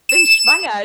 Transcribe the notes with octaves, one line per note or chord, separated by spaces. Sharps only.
E7